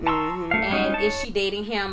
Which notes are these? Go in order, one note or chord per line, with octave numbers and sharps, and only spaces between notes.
A5 A#5 C6 C#6 E6
A3 F5
G3 G#3 C#4 D#4
C#5 A5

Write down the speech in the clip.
Mm-hmm. And is she dating him?